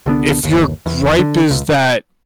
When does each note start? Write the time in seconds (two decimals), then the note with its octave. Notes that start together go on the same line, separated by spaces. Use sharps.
0.06 C2 D3 B3 D4
0.43 G1 D#2
0.86 E2
1.19 D3
1.51 C#2